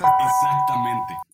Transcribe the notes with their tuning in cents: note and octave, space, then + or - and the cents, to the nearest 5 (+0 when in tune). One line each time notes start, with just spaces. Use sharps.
F#5 +45 B5 +0